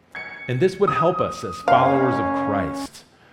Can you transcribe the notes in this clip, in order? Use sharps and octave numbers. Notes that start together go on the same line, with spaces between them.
G#6 C#7
D#6
F#1 C#4 F5 C7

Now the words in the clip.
And this would help us as followers of Christ